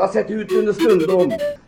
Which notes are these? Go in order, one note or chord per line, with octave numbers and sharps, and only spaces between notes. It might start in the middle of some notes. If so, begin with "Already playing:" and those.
F#4
E4
F#4
A#4
G4
F#4
E5
D5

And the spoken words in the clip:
har sett ut under stundom